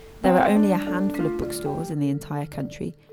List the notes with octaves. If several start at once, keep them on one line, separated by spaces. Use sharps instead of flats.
C4
D4
D4
F4
G4